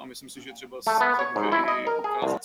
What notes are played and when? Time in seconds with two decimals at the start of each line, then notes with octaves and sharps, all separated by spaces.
0.87 A3
1.01 B3
1.19 C#5
1.36 G#2
1.52 E4
1.68 D#5
1.87 A#4
2.04 G#4
2.22 C2